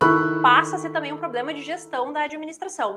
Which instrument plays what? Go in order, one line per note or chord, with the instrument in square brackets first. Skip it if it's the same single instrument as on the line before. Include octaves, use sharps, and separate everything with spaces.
[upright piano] D#3 E4 A4 B5 C#6 F#6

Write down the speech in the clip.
Passa a ser também um problema de gestão da administração.